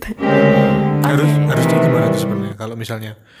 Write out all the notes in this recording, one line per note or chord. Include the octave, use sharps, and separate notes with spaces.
D2 C#3 G#3 C4 G4 A#4
D3
C3 D#3 E3 A3
G3